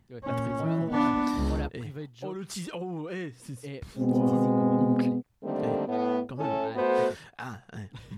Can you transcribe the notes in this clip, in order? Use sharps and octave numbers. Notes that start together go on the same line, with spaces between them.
A#2 C#4
E3
B3 D4
C#2
B2 G#3 B3 C4
D3 D#3 G3 A3 A#3 C4
A2 B3
A2 C#4 E4 A4
A3 B3 F#4 A4 C5